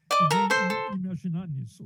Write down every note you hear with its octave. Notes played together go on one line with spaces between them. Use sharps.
D5 D#5 D6
A4 A#4 A#5
A4 C5 C6
A4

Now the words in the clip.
e nem imaginar nisso.